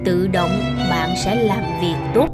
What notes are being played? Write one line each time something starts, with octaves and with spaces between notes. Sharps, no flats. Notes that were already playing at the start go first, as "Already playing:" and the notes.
Already playing: C#2 B2
E5
F#5
G5
C#2 C#3 E3 A5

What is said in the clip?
tự động bạn sẽ làm việc tốt